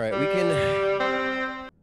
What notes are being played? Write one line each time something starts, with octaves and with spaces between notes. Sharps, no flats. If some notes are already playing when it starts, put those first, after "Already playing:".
G3
C4